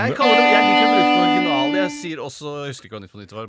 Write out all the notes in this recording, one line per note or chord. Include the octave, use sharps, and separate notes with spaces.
B3 D4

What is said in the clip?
Jeg, kaller det, jeg liker å bruke den originale. Jeg sier også Jeg husker ikke hva Nytt på Nytt var.